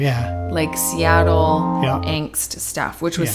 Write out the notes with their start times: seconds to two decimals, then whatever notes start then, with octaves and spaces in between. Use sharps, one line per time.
0.11 F2 F5
0.54 F3 C4 D#4
0.98 F2
1.41 F3 C4 D#4
1.85 F2 D#5